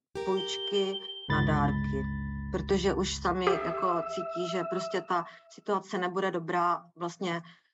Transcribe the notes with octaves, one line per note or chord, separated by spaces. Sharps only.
G4 A#4
G7
G1 C#2 B5 A6
G4 E5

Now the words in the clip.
půjčky na dárky, protože už sami jako cítí, že prostě ta situace nebude dobrá vlastně